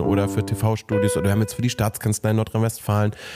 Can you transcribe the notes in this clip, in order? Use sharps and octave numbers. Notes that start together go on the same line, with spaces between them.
G2
B4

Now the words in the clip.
oder für TV-Studios oder wir haben jetzt für die Staatskanzlei in Nordrhein-Westfalen